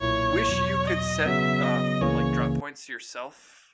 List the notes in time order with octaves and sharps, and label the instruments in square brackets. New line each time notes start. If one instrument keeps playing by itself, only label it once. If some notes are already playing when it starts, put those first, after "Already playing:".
Already playing: [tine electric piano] B1 A#2 A#3 E4 [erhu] C#5
[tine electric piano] E2 B2 F#3
[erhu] D#5
[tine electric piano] C#3 F#3 B3 [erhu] E5
[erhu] D#5
[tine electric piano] C#2 C#3 E3 A#3 C#4 [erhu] C#5